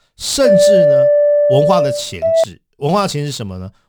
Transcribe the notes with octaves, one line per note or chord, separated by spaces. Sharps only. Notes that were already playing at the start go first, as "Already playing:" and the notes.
D5
E5